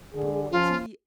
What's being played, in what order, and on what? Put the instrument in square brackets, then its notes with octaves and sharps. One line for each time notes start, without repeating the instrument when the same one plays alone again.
[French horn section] D3 G#4
[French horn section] F3 C#4 [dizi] F4